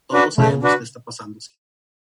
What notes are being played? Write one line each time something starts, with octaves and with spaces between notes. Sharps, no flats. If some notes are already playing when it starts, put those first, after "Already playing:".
D4 F#4 B4
C#3 A3 C#4
D4 F#4 B4